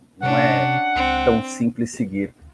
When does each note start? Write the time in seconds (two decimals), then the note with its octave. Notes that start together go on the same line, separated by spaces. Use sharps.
0.23 C3 C#4 D4 F#5
0.96 C#2 C4